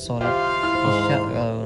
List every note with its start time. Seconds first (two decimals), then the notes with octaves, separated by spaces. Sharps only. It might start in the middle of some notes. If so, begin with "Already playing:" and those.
0.21 F4 G4 C5 F5 C6
0.63 E4 F6